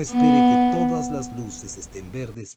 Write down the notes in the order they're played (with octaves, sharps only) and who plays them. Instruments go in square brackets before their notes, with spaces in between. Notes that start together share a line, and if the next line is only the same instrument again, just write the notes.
[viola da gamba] B3